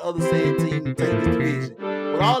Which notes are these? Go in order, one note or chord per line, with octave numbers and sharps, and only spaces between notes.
E3 C4 E4 G4 C5
E3
D3
E3
D3
C3
C3 F3 A#3 E4 A4
A2
E2
C3
G3 D4 A4
D3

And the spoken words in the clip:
other said team to take this division. With all